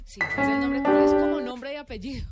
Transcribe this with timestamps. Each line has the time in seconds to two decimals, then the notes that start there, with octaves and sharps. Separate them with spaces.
0.21 B6
0.38 C#4
0.85 D4 G4